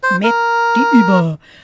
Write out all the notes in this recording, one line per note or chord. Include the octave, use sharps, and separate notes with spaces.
C5
A#4